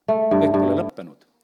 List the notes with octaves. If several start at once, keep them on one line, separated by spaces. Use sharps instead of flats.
A3
G2
G2